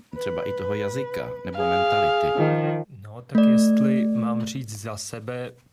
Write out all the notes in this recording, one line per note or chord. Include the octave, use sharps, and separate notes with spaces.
B4
G#4 F5
D#3 F3
A3 D5